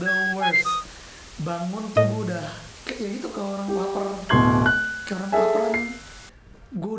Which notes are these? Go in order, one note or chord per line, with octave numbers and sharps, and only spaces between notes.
G#6
G#5
C7
D#6
A2 D#5
G4
D1 B2 C6 G#6 F#7
F#6
G#4 A4 E5 G#5
C7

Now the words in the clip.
the worst. Bangun tuh gue udah kayak ya gitu ke orang lapar. Kayak orang kelaparan. Gue